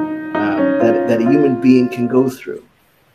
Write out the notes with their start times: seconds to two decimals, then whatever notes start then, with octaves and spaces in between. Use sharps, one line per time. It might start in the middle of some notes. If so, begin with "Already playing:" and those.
Already playing: D#4
0.35 D#4
0.58 C#4
0.80 F4
1.26 F4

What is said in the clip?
um, that that a human being can go through,